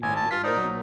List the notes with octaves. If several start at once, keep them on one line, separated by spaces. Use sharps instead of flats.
G#1 G#5
A5
F4 B6
D#4 A#4 C5 D5
F#3